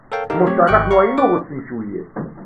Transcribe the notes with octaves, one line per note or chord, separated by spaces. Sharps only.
A4 A#4 C#5 F5 G5 A5
D#4 G4 A4 A#4 F5
F#3 A3 C4 G4 C#5
G#1 D#5 G5 C#6 F#6
C#5 F5 A#5 C#6
B4 D5 D6